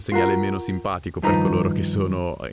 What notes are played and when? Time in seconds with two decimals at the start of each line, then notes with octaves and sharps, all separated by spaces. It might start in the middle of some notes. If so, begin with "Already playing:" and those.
0.12 F4 F#4 A#4
1.22 G2 D#3 F3 D#4 B4 A#5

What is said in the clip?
segnale meno simpatico per coloro che, sono,